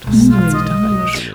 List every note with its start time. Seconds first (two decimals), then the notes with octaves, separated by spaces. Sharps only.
0.04 B1 G#3
0.31 F4
0.54 D#5